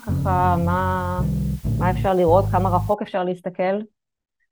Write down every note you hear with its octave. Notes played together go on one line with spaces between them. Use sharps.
F#1 F2 G#2 C#3
C2 D#3 G3
A#1 A2 D3
G#1